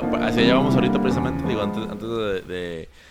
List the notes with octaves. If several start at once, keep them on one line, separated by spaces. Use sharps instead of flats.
D3 F3 A#3 D#4
C3 E3 G3 C4 E4
D3 G3 A#3
E2 C#3 F3
F3 G#3 B3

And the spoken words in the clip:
hacia allá vamos ahorita precisamente, digo, antes, antes de